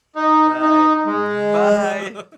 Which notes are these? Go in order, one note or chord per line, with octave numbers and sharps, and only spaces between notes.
D#4
D#4
G#3